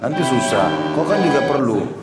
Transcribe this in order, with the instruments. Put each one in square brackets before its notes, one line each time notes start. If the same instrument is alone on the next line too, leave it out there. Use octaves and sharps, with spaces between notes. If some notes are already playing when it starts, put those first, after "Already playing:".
[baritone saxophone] C3 [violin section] E4 C#5 [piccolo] G5
[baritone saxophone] D#2 [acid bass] D4
[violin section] B4 F#5 G5 [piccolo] G#6